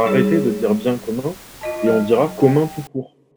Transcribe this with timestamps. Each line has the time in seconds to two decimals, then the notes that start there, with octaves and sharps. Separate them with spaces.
0.04 G3 D#4 G#4 C#5
1.61 F4 D#5 A5
1.87 F#3
2.40 G5